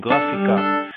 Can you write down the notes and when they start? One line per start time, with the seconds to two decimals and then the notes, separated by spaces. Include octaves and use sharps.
0.10 D4 A4
0.33 G3
0.57 D4 A4